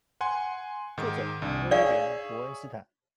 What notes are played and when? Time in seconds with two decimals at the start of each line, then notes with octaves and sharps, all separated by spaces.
0.21 F#5 G#5 C6
0.97 G#2 D#3
1.42 C2 D4
1.71 G#4 C#5 D5 E5 F5